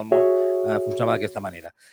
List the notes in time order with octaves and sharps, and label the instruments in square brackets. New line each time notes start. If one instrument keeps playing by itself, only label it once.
[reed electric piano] F#4 G#4 C#5 E5